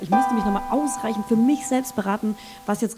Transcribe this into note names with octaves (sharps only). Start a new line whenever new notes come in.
B3 B4 G5 D6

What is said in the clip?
Ich müsste mich nochmal ausreichend für mich selbst beraten, was jetzt